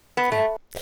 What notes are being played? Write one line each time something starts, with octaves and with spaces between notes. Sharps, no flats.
B3
A3